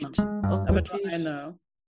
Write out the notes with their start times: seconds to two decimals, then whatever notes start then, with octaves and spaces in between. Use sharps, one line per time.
0.18 G#3
0.44 G2
0.69 E2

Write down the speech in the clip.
Genau. Aber wirklich, nur eine